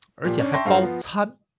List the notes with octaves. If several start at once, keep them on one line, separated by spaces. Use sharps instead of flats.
A#2 F3 G4
C#4 D4
E5 G5 A5 C6 C#6 A#6
G2 A4 C5 F5 C7
F3 B3